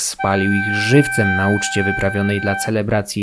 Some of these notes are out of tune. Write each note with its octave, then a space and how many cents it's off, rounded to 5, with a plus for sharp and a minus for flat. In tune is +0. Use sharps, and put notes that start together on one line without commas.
G5 -15